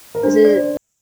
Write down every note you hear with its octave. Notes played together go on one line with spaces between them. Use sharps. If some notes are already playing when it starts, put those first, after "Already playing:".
A#4
D4 C5
D5
C5